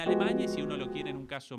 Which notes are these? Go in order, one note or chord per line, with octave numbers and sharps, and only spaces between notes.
F3 G#3 B3 F#4 G4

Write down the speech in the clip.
Alemania, y si uno lo quiere en un caso